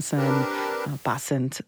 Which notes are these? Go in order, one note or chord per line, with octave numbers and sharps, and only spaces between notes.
C4 D4 G4 A#4 B4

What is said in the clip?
sein, äh, passend